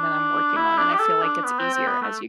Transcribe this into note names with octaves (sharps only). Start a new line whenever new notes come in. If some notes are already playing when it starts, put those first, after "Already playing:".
Already playing: D4
E4
D4
G4
A4
D4
B3
C4
C4
B3
A3